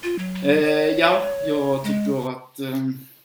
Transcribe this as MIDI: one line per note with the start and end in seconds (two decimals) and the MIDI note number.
0.03 0.18 65
0.18 0.60 54
0.63 1.78 73
1.84 2.09 56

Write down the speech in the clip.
Eh, ja, jag tycker att um